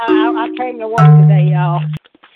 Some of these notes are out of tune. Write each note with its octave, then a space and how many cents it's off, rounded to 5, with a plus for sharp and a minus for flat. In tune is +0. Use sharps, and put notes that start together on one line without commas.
D#4 +5 F#4 +0
D#3 -35 F#5 +0 E6 +0